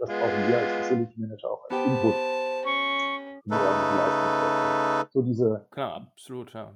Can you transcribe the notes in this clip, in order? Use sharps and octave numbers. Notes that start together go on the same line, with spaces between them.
G#3 B3 F4
B3 G4 C5 G5 A5
C#4 C#6
C#3 A3 D#4 A4 B4